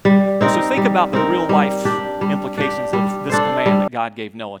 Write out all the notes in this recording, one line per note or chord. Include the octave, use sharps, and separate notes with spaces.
G3
C4 D#4 A#4
G3
C4 D#4 A#4
G3
D4 G4
G3
D4 G4
G3
D4 A4 C5
G3